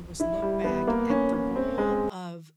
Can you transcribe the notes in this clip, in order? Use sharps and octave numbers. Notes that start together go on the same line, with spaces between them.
E4
G3
B3
A#3
C#4
C#4
C4
G#3